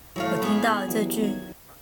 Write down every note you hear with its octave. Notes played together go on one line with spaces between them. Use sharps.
E3 F#3 A3 F5
B3 G#4
E3 F#3 G3
D#3 F#3 G#6